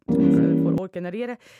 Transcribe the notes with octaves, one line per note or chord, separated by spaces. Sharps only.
E3 G3 A#3 C#4